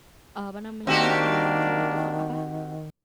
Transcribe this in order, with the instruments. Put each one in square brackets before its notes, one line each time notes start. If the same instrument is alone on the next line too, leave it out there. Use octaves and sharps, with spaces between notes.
[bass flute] D#3 [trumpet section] A#3 D4 [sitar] C4 F#4 G4